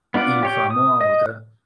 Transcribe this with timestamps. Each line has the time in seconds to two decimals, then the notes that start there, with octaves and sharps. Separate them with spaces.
0.14 B3 D4 F4 D5 F#5
0.43 G4 C#5 G5
0.70 D#6
1.01 D#5